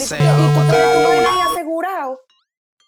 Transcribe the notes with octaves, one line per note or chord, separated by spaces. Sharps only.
D3
A#4 F#5
C#6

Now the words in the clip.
Y tú sea, y tienes tu vaina ahí asegurado.